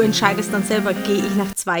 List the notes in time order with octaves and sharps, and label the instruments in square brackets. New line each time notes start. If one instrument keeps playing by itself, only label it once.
[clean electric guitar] C#3 F3
F3 G#3
G3 A#3
G3 A#3
G#3 C4
G3 A#3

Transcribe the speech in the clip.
entscheidest dann selber, gehe ich nach zwei